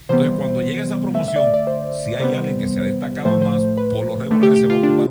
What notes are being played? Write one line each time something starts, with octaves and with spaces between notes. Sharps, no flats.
C3 E3 G3 B3 C5
D3 A3 E5
E5
D5
E5
D5
C5
C3 E3 G3 B3 C5
A2 F3 A3 C5
C5
B4
D3 A3
G4
G4
F4
D4